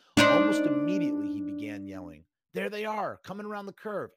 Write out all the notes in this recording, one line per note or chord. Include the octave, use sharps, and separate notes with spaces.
D4 D#4 C5